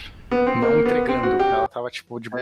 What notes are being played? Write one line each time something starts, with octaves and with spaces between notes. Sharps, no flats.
B3
C4
A#3
B3
C4
F#4
G4